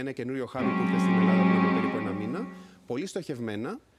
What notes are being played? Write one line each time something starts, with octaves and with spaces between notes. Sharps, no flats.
F#3 G#3 C4 C#4 G4